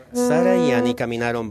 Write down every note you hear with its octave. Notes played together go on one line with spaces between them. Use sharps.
B3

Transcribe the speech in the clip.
Sara y Annie caminaron